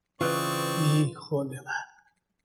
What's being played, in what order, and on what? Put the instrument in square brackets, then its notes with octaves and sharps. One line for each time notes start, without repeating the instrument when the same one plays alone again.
[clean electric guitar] C#3 E3 [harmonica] C4 D5 C#6 [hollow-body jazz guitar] F4 [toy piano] B4 D#5